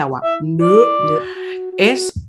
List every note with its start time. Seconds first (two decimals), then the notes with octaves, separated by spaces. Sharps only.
0.23 E4 E5
0.61 E4 D5
0.99 F#4
1.36 F#4
1.73 F#4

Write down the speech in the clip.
agua. No. Es